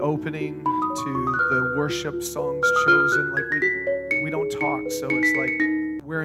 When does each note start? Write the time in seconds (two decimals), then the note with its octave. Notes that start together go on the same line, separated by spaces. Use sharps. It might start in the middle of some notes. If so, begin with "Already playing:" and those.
Already playing: F#4
0.16 D#4
0.41 F#4
0.65 D#4 B5
0.82 D#6
0.90 C#5
0.98 C#6
1.15 F4 C#6
1.27 D#6
1.34 F#6
1.39 B4 F6
1.52 F6
1.65 B4
1.89 F4
2.13 F4
2.38 B4
2.63 B4 F6
2.76 D#6
2.88 F4 F6
3.00 F6
3.12 F#4 F#6
3.37 A#4 G#6
3.52 A#6
3.62 F#4 B6
3.87 C#5
4.11 D#4 C#7
4.36 G#4
4.61 D#4 C#7
4.86 B4
5.10 D#4 C#7
5.23 B6
5.35 A#4 C#7
5.48 C#7
5.60 D#4 A#6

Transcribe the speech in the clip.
opening to the worship songs chosen. Like we, we don't talk, so it's like we're